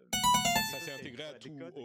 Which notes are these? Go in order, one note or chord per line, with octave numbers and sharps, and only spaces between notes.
F#5
B5
F#5
F5
A5